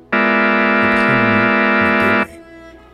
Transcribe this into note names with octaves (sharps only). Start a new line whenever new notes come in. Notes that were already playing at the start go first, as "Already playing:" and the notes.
G#3 B3 F4 A#4 D5 E5